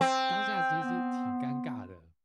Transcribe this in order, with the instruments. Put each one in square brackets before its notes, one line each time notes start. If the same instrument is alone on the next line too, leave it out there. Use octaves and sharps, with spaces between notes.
[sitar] C4 [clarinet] G5
[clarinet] B3